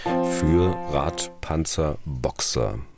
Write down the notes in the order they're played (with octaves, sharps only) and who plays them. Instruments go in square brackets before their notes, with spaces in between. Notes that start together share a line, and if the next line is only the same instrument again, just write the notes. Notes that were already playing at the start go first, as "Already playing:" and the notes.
[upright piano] F3 C4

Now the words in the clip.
für Radpanzerboxer.